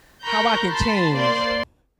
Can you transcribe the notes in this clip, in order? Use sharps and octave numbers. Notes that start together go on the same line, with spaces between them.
A#4 A#5 B5 C#6 F#6 G6
A5 B5 C6
A#3 C5 D5 C6